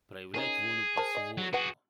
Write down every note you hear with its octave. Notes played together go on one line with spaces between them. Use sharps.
D#3 C#4 D#4 G#4
A#4 C5 A5
D5 D#5
F#3
F#4 G#4 B4 F#5